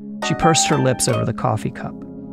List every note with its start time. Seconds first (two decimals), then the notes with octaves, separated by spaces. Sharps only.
0.22 D4 F#4 D#5
0.42 G5
0.69 D#4 A5
1.09 C#5 D#5